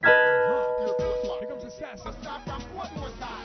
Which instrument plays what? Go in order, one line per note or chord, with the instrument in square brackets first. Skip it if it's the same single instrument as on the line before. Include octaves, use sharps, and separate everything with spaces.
[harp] B4 D#5 A5 F6 G#6 B6